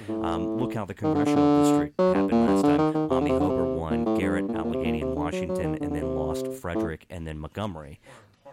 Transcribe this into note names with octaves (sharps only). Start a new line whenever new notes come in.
A2
D#3
D3
D3
D3
F#3
G2
A#2
G2
D3
D#3
D#3
C3
D3
C3
D3
C3
A#2
A2
G2
A#2
A2
A#2
C3
A#2
C3
D3
F#3
F#3
D#3
D3
D3
C3
A2